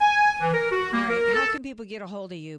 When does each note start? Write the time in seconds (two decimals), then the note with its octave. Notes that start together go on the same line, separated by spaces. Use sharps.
0.01 G#5
0.41 E3
0.53 A#4
0.71 F#4
0.93 A#3
1.09 A#4
1.34 A4